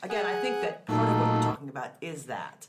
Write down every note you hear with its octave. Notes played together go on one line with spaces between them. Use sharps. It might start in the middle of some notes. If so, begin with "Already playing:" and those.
G#4 F#5
A#2 F#3 A3 D#4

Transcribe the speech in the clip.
Again, I think that part of what you're talking about is that.